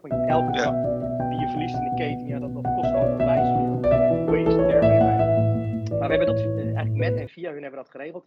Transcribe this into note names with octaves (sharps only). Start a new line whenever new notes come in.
B2 E5
B2 G5
B2 F#5
B2 E5
B2 D5
B2 E5
B2 G5
B2 G5
B2 F#5
B2 F#5
B2
B2
B2
B2
B2 F#5
B2 E5
C#5
B2 D5
B2 E5
B2 F#5
B2
B2
D5
B2 E5
E3
E3 A4
E3 A4
C#5
E3
D5
A2 E5
A2 F#5
E3 E5
A2
A2
A2
E3 D5
E3 C#5
A2
E3
A2
A2
B2 B4